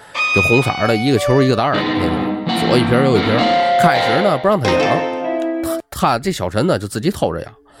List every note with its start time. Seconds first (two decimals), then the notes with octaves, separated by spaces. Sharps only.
0.14 D#6
0.64 F#5
1.14 D5
1.74 G3 G#3 B3 D#4
2.47 E3 A#3 F#5
3.15 A3 B3 D#4 A4 A#4
3.37 C5 C#5 F5
3.94 A#4 C5 C#5 D#5 F5 G5
4.65 C4 D#4
4.80 C4 F4 A4
5.24 E4